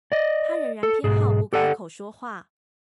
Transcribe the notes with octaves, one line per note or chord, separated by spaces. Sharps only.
D5 D#5
A4
B1 G#2 G#4
G4 A4 D5 F#5